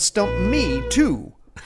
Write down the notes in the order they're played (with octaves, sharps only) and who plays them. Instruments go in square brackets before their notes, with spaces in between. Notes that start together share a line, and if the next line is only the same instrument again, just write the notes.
[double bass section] A#1 [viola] B4